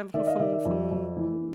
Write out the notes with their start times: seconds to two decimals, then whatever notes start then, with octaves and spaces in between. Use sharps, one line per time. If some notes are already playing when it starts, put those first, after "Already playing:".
0.14 D#3 D5 E5
0.27 D#5 F5
0.39 D#3 D5 E5
0.52 D5 E5
0.65 F2
0.91 F2
1.17 E3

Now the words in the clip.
einfach nur von, von